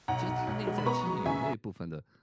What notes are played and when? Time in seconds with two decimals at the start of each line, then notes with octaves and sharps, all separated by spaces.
0.08 B1 F#5 A#5
0.28 B1
0.47 B1
0.67 G#3
0.78 B5
0.86 B3 A#5 C#6
1.06 F#3
1.25 C#3 E5 G#5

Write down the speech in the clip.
其实他内在其实有那部分的，